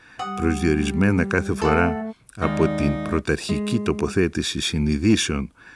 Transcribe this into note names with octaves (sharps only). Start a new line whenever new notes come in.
G3 F#5 D#6
A3 A4 F#5
D#2 G#3 D#4 D5 F6
G#3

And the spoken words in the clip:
προσδιορισμένα κάθε φορά από την πρωταρχική τοποθέτηση συνειδήσεων